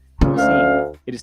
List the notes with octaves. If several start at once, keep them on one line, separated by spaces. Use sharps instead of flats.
A#2 C#3 C#4
D2 F5